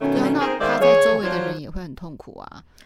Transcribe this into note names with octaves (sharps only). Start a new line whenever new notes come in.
B2 D#3 A3 C#4
C4 D#4 G#4 A#4 C5
D#3 G#3 C5 D5 E5 F5
G#4 C#5
F3 F#3 D4 F4 C5